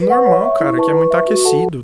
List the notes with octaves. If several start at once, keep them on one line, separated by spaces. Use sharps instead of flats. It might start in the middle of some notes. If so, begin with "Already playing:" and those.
Already playing: B4
F#5 C#6
C#5
E5 C#6
E4
B4 A5 C#6
B4
E5 C#6
F#4
A4 F#5 A5